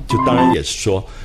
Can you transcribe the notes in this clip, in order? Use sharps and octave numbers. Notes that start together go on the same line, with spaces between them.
C3 B5
C6
F3 C4
A5